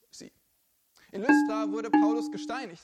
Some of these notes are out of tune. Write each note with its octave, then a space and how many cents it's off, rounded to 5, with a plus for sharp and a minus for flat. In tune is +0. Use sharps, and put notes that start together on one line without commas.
D4 +10
D4 +40